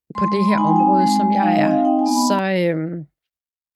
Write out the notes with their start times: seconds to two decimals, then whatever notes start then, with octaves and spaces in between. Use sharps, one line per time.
0.15 G#3 C6
0.36 G#3 C6
0.47 B5
0.58 D#4 G#5
0.67 G5
0.76 C4 G#5
1.00 G#3
1.21 G#3
1.35 G5
1.43 D#4 F5
1.57 D#5
1.64 C4
1.71 F5
1.85 D#4 G5
1.99 G#5
2.06 B3
2.13 B5